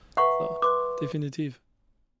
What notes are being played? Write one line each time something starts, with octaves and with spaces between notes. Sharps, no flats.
B4 E5 F#5 A#5 C#6
B4 C6 D6 F#6